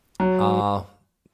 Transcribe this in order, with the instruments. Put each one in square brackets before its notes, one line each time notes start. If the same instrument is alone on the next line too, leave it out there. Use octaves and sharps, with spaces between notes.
[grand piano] F#3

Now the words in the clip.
A